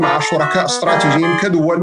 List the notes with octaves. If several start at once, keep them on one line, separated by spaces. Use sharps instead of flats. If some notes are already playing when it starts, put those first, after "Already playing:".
F4 A4 B4 A#5
A4 A#5
F#4 E5
B3
G3 A#3 G#4 D#5
G#4 D5 C6